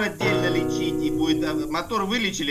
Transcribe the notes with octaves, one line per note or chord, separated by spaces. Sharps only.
B2 D#3